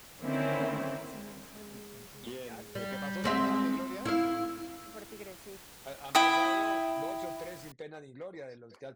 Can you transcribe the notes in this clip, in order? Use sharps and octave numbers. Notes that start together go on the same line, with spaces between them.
D3 D#3 A#3 C4 C#4 E4
G3
G#3 C4 E5
E4 F5
E4 G5 D#6